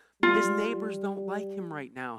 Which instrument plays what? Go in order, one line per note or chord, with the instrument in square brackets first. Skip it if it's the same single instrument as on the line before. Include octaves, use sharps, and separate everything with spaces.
[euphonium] G3 [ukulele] F4
[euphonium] G3